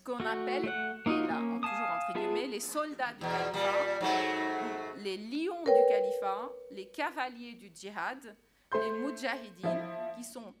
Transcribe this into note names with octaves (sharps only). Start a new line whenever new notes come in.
A3 F#4
A3 F#5
A#3 D#4 F4 F#4 D#5
A#3 C#4
F5 G#5 A5 D#6
B3 F4 G#4 E5 A5
E2 B2
A#2 G3
G#2 F#3 A3
A#4 B4 C#5 G5
A3 C5 C6 G6
F3 E4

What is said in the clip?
qu'on appelle et là, toujours entre guillemets, les soldats du califat, les lions du califat, les cavaliers du djihad, les mujahidines, qui sont